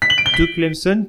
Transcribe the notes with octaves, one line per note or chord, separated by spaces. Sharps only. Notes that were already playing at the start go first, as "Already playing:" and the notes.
B6
F#7
D7
G7
B6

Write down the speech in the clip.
de Clemson.